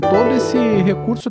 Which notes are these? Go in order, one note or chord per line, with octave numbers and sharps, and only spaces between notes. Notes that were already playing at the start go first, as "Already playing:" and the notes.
G2 E3 D5 G5
B4 E5
A4
G2 E3 B4
A4 D5
D2 D3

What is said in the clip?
todo esse recurso